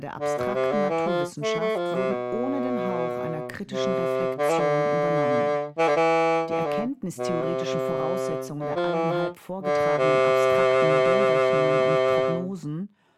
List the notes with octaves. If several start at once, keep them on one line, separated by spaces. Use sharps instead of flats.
D3
B2
C3
D3
E3
F3
A3
A3
F3
C3
B2
C3
D3
E3
D3
E3
D3
E3
E3
D3
B2
C3
C3
D3
F3
E3
F3
D3
C3